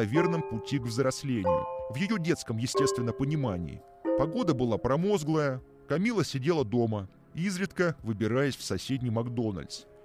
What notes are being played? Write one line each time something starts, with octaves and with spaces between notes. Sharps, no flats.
G4 D5 A5
C5 A5 C6
G4 D5 C6
E4 A4 C5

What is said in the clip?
верном пути к взрослению. В ее детском, естественно, понимании. Погода была промозглая, Камила сидела дома, изредка выбираясь в соседний Макдональдс.